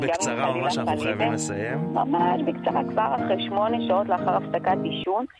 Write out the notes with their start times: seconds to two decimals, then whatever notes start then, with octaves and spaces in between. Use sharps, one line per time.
0.20 A#2 A#3 D#4 A#5
0.70 A#2 A#3 D#4
1.19 D#3 A#3 D#4 G#5
1.69 D#3 A#3 D#4
2.19 C3 F3 A#3 F4
2.68 C3 F3 A#3 F4
3.18 A#2 A#3 D#4 F5
3.68 A#2 A#3 D#4
4.17 C3 D#3 G#3 D#5
4.67 C3 D#3 G#3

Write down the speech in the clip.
בקצרה, ממש אנחנו חייבים לסיים. ממש בקצרה, כבר אחרי שמונה שעות לאחר הפסקת עישון,